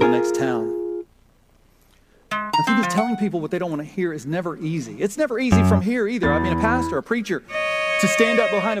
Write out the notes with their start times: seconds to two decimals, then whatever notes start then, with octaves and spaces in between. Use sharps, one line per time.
0.01 F4 G#4 A#4
2.31 G#3
2.53 A#5
2.67 C4
2.83 F3
2.97 F#5
5.52 F#2
6.23 E2 E4 A6
7.52 C#5 D#5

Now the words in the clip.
the next town. The thing is, telling people what they don't want to hear is never easy. It's never easy from here either. I mean, a pastor, a preacher, to stand up behind